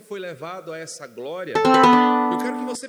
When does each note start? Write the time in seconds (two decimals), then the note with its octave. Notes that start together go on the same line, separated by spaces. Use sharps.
1.55 A4
1.65 C4
1.74 B4
1.83 B3
1.93 D4